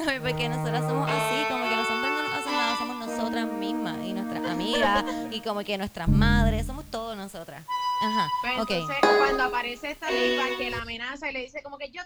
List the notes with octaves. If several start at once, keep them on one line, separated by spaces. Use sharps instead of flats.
D#3
A3
F#4 A4
D4 B5
A#3 D#4
E1 C#3 G#3 D4
B5
D#6
G#4
B3 F#4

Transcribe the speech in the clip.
Porque nosotras somos así, como que los hombres no nos hacen nada, somos nosotras mismas y nuestras amigas y como que nuestras madres, somos todos nosotras. Ajá. Pues entonces, cuando aparece esta tipa que la amenaza y le dice como que yo